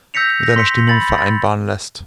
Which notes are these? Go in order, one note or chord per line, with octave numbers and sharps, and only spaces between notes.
E6 G6 A#6 B6 C#7 F7
A#6
C6 B6 C#7
B5 A6 F#7
A6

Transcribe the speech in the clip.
mit deiner Stimmung vereinbaren lässt?